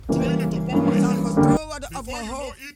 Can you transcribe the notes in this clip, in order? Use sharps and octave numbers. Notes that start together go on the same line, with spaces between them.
C#3 E3 G3 A#3 C#4
G2 E3 A#3 C#4
D3 G3 A#3 C#4